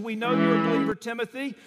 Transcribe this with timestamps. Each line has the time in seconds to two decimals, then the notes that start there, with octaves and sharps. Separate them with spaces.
0.25 E3 G#3 C#4 B5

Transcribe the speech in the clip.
We know you're a believer, Timothy.